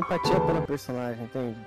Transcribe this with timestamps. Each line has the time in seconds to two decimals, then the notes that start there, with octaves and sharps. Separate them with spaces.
0.02 C#6
0.13 B5
0.23 D2 C#3 E3 B3 A5